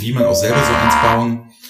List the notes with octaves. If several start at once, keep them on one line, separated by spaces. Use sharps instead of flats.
D5
D2 A#3
A#5 B5